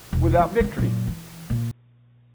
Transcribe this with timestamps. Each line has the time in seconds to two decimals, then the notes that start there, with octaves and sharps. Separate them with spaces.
0.13 E1
0.39 E3
0.60 G2 D3
0.78 F#2 A#2
1.07 E3
1.50 A#2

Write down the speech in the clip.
without victory.